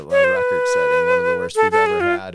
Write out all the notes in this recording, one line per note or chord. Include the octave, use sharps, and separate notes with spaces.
C#5
C5
B4
A4
A4
G#4
F4